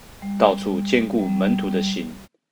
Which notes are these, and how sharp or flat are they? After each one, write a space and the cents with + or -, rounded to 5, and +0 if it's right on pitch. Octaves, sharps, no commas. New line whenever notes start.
G3 +25
G3 -15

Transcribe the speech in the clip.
到处兼顾门徒的心，